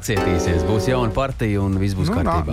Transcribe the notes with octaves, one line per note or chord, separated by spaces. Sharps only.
F#3 C4 D#4 G4 A4 F#5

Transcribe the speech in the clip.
Pacietīsies, būs jauna partija un viss būs nu, kārtībā.